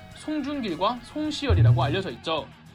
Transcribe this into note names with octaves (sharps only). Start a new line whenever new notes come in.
F2
A#2
B2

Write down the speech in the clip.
송준길과 송시열이라고 알려져 있죠.